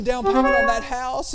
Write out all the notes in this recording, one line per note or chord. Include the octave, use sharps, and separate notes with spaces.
G4
C4
C#5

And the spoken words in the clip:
down payment on that house,